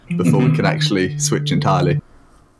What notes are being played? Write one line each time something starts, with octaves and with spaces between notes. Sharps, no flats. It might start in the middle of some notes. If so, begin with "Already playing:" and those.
F3
D3
D#3
D#3
D3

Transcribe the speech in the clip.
before mm-hmm. we can actually switch entirely.